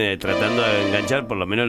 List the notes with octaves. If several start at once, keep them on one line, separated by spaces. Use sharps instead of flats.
A#3 C4 E4 D5 D#5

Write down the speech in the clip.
eh, tratando de enganchar por lo menos